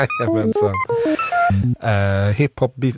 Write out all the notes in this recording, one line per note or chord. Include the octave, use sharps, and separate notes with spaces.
D#6
E4
A3
G#4
C6
A#4
D#4
E6
F5
G2
B2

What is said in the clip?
Jajamensan. Uh, hiphop beef.